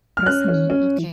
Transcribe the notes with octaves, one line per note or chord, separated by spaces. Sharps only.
F6
C#4 F#6
C#4
C#4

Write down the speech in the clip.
resmi okay.